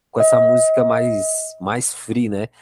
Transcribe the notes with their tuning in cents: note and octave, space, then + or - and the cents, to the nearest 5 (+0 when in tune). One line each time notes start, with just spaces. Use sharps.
D#5 +35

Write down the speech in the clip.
com essa música mais mais free, né?